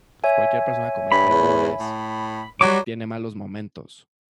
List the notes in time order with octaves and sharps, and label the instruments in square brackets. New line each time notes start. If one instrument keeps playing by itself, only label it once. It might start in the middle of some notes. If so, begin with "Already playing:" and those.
[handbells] C#5 E5 G#5
[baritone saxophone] G2 [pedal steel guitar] B5
[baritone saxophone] E2
A2
[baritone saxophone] F#3 [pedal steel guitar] G3 F#4 D6